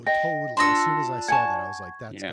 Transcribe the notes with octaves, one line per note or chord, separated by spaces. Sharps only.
D#5 G5 A#6
D4 F4 C6 E6 A#6 C#7
F#5 G#5 A5 C#6 G#6